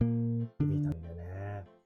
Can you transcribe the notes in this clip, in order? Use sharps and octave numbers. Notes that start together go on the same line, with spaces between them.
A#2 A#3
D3 D4